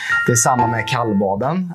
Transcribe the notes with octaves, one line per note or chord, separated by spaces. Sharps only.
F6 A#6
A5